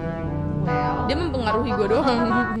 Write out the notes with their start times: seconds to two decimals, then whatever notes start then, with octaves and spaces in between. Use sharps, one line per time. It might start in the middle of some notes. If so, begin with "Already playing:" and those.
Already playing: E3
0.26 D3
0.67 D3 B3
1.08 C#3
1.48 F#2 A3
1.69 B3
1.89 G2 B3
2.03 C#4
2.17 E4
2.30 F#4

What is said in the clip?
Well. Dia mempengaruhi gue doang.